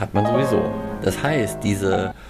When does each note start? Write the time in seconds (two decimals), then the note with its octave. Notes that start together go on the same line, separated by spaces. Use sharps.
0.15 A2 G#5
0.25 D#5
0.34 F3 G#3 C4 C#5
0.44 C5
0.53 A2
0.71 F3 G#3 C4
0.89 G#2
1.08 D#3 F#3
1.27 G#2 E5
1.46 D#3 F#3
1.64 A#2
1.83 F3 A3 C4
1.92 F#5